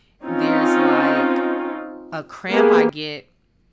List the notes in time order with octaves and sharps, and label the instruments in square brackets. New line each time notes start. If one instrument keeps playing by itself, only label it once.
[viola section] C4 C#4 D#4 F4
A#3 B3 G4 G#4